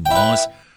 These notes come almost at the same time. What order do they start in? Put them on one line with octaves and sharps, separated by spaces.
G5 E4 B4